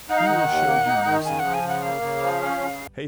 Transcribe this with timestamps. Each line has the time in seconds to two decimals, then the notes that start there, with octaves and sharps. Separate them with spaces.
0.09 D#4 F#5
0.17 F5
0.27 D#3 F#5
0.48 D#2
0.67 A#3
0.86 D#4
1.06 D#3
1.25 C#3 G#5
1.39 F#5
1.45 F3
1.54 G#5
1.63 C#3
1.68 F#5
1.82 A#3 F5
2.01 C#3
2.21 F3
2.40 C#4
2.60 C#3